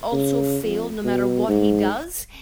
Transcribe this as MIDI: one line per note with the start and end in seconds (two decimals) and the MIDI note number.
0.13 0.58 49
0.64 0.89 41
1.04 1.45 47
1.48 1.89 44